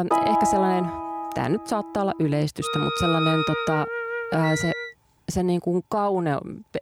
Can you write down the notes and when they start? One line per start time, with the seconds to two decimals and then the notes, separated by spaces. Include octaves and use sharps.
0.10 E4 D#5 G#5 B5
2.62 A#4 D#6
4.43 B6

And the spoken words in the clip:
ehkä sellainen, tämä nyt saattaa olla yleistystä, mutta sellainen tota, äh, se se niin kuin kaune,